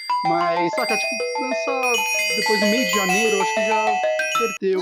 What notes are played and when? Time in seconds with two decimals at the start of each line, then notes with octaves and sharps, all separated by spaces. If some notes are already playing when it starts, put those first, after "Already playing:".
Already playing: C7
0.10 B5
0.25 G5
0.41 C6
0.57 A5
0.73 D#5 C7
0.89 G5 D#7
1.04 E5
1.20 B4
1.35 A5
1.51 E5
1.68 B4
1.83 D#6 D#7
1.94 A5 F#7
2.06 D#7
2.14 D#5 C7
2.30 B4 C7
2.42 B6
2.46 A5
2.54 B6
2.62 D#5 F#7
2.77 C5 F#7
2.89 G7
2.93 C6 F#7
3.09 F#5 E7
3.24 A4
3.40 A5
3.57 E5
3.71 A5
3.87 F#5
4.03 D#5
4.19 G6 D#7
4.32 F#7
4.35 E6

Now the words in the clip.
Mas, saca, tipo, lançar depois no meio de janeiro, acho que já perdeu.